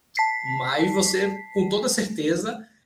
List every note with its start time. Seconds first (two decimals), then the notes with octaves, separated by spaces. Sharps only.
0.17 A5 B6 C7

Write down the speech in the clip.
mas você, com toda certeza,